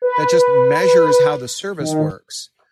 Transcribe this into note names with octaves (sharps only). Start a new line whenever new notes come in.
B4
D#3